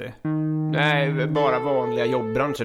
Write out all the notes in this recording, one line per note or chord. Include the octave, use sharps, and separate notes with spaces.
D#3
A4